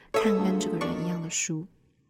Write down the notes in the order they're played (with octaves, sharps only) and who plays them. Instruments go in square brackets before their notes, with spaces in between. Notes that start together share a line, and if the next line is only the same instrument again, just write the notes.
[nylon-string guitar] G#4 A4 [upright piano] B4 D#5 [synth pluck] C#5 E5 D#6
[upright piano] D3 F#3 F4 [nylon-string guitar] A3 G#4
[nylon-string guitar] D#3 [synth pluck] D4 C#6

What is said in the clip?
看跟这个人一样的书。